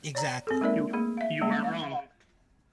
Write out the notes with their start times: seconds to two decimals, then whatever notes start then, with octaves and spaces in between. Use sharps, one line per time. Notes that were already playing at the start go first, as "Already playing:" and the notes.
0.15 C#5 D5 A#5
0.47 C4 G#4 A4
0.61 G#3 A#3 D#4 A#4 D5 E5
0.93 A3 A#3 G#4 B5
1.17 E5 F5
1.41 G3 G#3 A#3 C#4